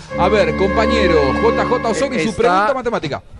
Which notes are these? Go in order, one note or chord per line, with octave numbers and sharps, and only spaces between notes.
D2 C5 C#5